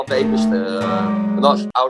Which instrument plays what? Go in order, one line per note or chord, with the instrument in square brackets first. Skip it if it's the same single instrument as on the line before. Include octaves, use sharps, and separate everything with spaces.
[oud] D#3 A3
F#3 G#3 D5